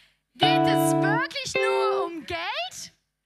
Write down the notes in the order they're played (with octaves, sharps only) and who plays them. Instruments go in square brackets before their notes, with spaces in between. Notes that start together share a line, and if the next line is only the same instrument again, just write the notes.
[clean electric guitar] D3 F#5 [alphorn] E4
[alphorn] G4 [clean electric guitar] C5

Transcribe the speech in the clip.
Geht es wirklich nur um Geld?